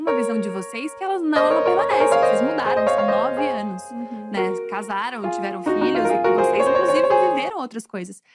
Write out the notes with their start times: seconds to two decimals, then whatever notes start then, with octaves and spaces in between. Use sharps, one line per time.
0.07 A#4 C#5
1.36 C5 D#5
1.50 A#4 C#5
1.65 A#4 C#5
1.79 A#4 C#5
1.90 G#4 C5
2.00 A#4 C#5
2.11 C#5 F5
2.22 C5 D#5
2.65 G#4 C5
2.76 C5 D#5
2.87 C#5 F5
2.98 C#5 F5
3.08 C5 D#5
3.37 G#4 C5
4.37 F#4 A#4
5.24 F4 G#4
5.66 D#4 F#4
5.81 D#4 F#4
5.95 F4
6.05 A#4
6.09 F4 G#4
6.24 F#4 A#4
6.38 G#4 C5
6.53 C5
6.60 C#5
6.66 C5
6.75 C#5
6.81 C5
6.88 C#5
6.95 C5
7.03 C#5
7.10 G#4 C5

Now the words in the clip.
uma visão de vocês que elas não, ela não permanece, que vocês mudaram, são nove anos. Uhum. Né, casaram, tiveram filhos e, e vocês, inclusive, viveram outras coisas.